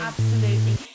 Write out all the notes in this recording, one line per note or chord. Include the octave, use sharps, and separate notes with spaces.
A2